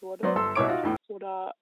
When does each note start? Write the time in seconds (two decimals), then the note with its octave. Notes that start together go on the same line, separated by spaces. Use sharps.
0.23 F#3 B3 C5 D5 C6
0.36 G1 A4 C6 E6
0.55 C2 B2 E4 C#5 D6 D7
0.68 D#4 F4 F#4
0.83 E2 A2